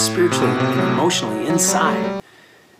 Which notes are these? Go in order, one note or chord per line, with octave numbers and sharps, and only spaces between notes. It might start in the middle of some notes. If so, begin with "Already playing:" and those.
Already playing: A2
C3
B2
C3
F#3
F#3
G3
A3
G3